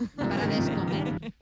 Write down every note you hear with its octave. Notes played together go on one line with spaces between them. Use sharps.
C#2 G#2 C3 F3 A#3
G2
D#3
C#3
C#2 C3 F3 A#3
D#3 G3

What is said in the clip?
Para descomer.